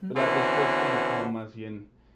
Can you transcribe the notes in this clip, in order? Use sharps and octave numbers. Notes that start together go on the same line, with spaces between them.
B2 D3 E3 C4 C#4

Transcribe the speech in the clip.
Después como que hubo más bien